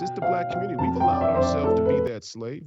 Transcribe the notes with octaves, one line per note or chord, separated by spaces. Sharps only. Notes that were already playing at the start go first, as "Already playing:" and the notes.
Already playing: B2 G5
B2 F5
B2 F5
F2 A5
G5
F2
D5
E5
F2 C5
D5
A3 A4
B4
A3